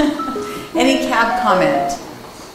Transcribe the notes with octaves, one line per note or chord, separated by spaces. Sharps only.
E6
G#4
E4
D#5
A6
F#5
C#5
F5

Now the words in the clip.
Any CAB comment?